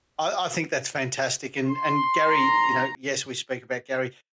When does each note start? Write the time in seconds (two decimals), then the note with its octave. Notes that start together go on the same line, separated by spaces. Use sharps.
1.67 C6
2.29 A#5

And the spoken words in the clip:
I, I, think that's fantastic. And and Gary, you know, yes, we speak about Gary.